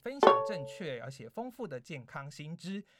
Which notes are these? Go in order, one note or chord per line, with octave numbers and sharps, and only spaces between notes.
A4 C#5